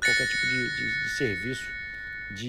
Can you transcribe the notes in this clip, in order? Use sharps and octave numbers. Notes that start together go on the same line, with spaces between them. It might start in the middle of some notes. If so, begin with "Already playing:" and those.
F#6 A6 A#6 C#7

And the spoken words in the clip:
qualquer tipo de, de, de serviço de